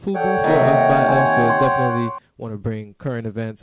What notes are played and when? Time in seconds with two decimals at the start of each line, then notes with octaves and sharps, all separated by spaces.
0.15 A4 C#5 D5 F#5 G5
0.44 D#2 C3
1.07 G#5 C6 G#6
1.49 C6 C#6